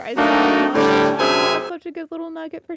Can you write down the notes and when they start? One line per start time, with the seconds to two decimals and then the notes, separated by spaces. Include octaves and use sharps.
0.17 F#3 A3 A#3 D4 D#4 F#4
0.75 A2 D3 G3
1.18 F#2 C3 C4 G#4 E5 G#5